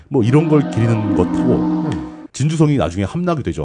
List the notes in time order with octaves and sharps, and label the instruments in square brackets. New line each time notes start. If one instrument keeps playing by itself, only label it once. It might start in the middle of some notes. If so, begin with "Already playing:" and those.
[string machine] F3 B3 C4 D4 D#4